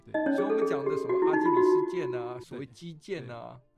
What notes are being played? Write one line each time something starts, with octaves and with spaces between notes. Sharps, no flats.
D#4 D#5
C#4 C#5
G#4
A4
G#4
G4
F#4
E4
D#4
F4
F#4